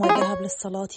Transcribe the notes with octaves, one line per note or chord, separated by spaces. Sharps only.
F4
G#4
C4
C#5